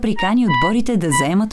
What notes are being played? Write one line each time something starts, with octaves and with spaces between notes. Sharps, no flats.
A#5
B5
B5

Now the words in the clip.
прикани отборите да заемат